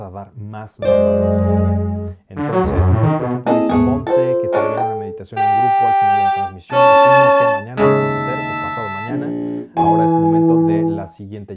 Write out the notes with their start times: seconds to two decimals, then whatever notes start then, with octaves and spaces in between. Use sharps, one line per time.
0.82 F#2 G#3 C5 D5
2.37 D3
2.52 F#3
2.64 C#2
2.76 F#2
2.91 A2
3.03 D#3
3.19 B2
3.46 A#3 C4 E4 G#4 A4 D#5
3.69 D#2 G#2 A3 B3 G#4
4.07 F4 A4 C5
4.53 G#3 C#4 D4
4.77 A4 G5
5.37 G4
6.73 C#4 A5
7.77 D#2 C#3 G#3 E5 A5 E6
9.09 A#1
9.77 E3 G#5